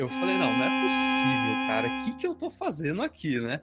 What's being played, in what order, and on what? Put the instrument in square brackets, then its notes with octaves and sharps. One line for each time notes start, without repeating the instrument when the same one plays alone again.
[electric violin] C4 G#5